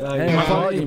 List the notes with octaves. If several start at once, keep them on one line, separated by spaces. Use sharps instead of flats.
E3
D#3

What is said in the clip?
É, Magog, falei...